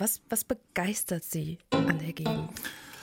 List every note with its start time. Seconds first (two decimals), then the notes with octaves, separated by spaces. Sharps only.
1.72 A1 C4 B4
2.26 A3